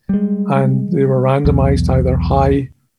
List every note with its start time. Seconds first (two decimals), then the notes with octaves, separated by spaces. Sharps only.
0.09 G3 G#3
1.45 B1 E2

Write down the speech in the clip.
and they were randomized either high,